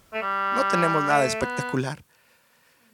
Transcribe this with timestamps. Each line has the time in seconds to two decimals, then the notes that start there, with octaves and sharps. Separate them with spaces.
0.13 A3
0.22 G3
1.10 A3
1.41 B3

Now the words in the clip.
no tenemos nada espectacular.